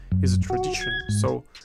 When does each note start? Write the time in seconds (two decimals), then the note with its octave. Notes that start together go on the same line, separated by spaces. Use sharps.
0.12 F#2
0.50 F#4
0.81 G#6
1.09 G#2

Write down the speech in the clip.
is a tradition so